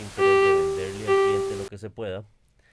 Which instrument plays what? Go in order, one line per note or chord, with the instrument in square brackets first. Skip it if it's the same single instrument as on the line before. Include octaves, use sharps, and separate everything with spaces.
[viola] G4
G4